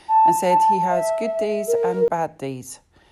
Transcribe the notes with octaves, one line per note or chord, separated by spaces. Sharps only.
A5
E5
A#4